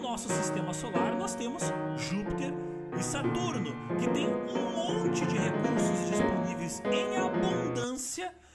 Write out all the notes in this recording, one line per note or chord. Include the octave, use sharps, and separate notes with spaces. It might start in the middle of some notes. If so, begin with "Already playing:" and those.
Already playing: F#3 A#3
D#3 F#3
F#3 A#3
D#3 F#3
D3 F3
B2 D#3
A#2 D3
F3 G#3
B3
F#3 A#3
G#3 B3
F#3 A#3
D3 F3
A#2 D3
D3 F3
D#3 F#3
G#3
A#3
F3 G#3
G#3
F#3 A#3
G#3 B3
F#3 A#3
F3 G#3
B2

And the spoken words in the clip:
nosso sistema solar nós temos Júpiter e Saturno, que tem um monte de recursos disponíveis em abundância